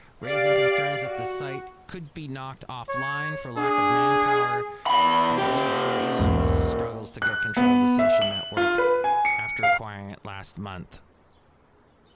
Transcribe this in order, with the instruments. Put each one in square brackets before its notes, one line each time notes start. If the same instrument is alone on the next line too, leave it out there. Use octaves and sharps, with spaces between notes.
[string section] G4 D5 F5
F#4
[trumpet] C#5
[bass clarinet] D4 [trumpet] G#4
[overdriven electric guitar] E2 B5
A#2 G4
[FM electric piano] B1 E2 G#2
[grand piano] F#6
B3
E5
F#7
F4
B4
G#5
C#7
F5